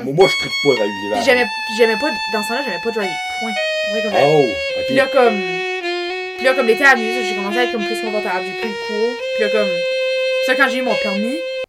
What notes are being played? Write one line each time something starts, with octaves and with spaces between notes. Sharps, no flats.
C#6
C#6
A#5
A5
F#5
D#5
C#5
C5
F#4
F4
F#4
F#4
F#4
F4
F4
F#4
A#4
C5
C#5
C5